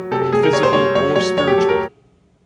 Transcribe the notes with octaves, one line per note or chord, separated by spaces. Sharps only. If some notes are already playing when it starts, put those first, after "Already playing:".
Already playing: F#3
C3 A4
A4
G3 G#4
A#4
C3 C#5
C5
G3 C#5
F#3 C#5
F#3 C#5
F#3 C#5
G4
F#3 A4
A#4